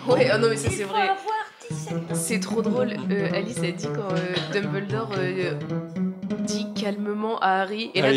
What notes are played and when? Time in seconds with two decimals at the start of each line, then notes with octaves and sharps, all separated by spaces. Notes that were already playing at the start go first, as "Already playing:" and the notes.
0.11 C#3
0.21 C3
0.32 C#3
1.70 D#3
1.90 E3
2.10 E3
2.30 F#3
2.50 G#3
2.58 G3
2.66 G#3
2.76 G#3
3.03 F#3
3.19 E3
3.30 F3
3.56 E3
3.83 D3
4.10 E3
4.36 D#3
4.63 D3
4.90 C3
5.16 C#3
5.43 D3
5.61 D#3
5.70 E3
5.96 F#3
6.22 G3
6.30 G#3
6.38 G3
6.44 A3
6.49 G#3
6.76 G3